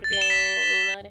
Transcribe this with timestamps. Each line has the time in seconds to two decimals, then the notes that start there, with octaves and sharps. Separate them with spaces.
0.04 A6
0.13 G7
0.21 E7
0.30 B6